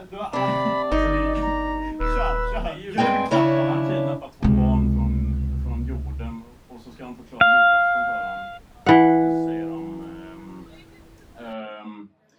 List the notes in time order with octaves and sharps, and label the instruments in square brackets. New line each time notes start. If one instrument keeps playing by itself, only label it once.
[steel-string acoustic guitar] C3 D4 [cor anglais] D5 [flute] B5
[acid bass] G1 [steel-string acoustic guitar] D#4 [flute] D#5
[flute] A#5
[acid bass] D#1 [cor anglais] B4 [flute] E6
[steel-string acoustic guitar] G2 G#3 C4 G#4 G5
C#3 C#4 D4 E4 C#5
[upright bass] C#2 C3
[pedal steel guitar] F5
[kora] E3 F#5